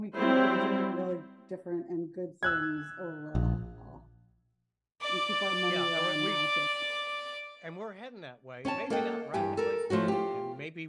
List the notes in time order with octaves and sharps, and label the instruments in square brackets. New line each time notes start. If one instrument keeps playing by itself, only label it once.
[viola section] F#3 G3 C4 E4 C5
[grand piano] E6 F#6 G#6
[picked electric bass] A#1
[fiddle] D5 D6
[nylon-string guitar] C#4 C#5 G5 A5
A#3 A4 D#5 F#5 G5
E2 G2 G4 G#5
A4 A#4
F3 A3 C#4 F#4
F4 G4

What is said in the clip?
we could have been doing really different and good things overall. And keep our money Yeah, where we- our we- mouth is. and we're heading that way. Maybe not rapidly, and maybe